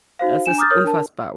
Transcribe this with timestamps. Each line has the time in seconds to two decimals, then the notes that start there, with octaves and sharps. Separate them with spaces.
0.19 D#4 F#4 C5 F5
0.46 D4 G#5 E7
0.58 A#5 D6 D#6 F6 G6 A6
0.70 A#4 C#5 D#6 F6 G6
0.84 D4 A#4 A5